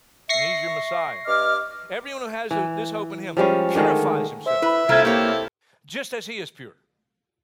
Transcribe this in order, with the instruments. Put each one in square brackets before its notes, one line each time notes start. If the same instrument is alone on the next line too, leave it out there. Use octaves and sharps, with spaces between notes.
[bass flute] E5 [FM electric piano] C#6 A#6 C7
[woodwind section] G2 D6 F6 [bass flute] D#5
[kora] E3
F3 G3 G#3 C#4
D3 D#3 G#3 A3
[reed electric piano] C5 [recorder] E5
[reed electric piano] E4 B5 [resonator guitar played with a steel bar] B4
[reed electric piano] C2 G#6 [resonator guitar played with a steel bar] A3 A#3 F4 [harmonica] C4 E4 A4
[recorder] A#3 [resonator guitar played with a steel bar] G4 C#5